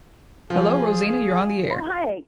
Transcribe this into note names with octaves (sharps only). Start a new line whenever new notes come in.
F3 G#4